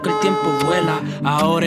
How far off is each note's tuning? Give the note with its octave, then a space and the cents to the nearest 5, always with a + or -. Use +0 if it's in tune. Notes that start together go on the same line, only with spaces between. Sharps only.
G#4 +45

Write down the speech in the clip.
que el tiempo vuela. Ahora